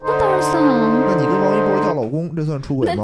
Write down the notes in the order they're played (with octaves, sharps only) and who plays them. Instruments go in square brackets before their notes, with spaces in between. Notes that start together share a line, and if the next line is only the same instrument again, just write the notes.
[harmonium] D3 D#4 C5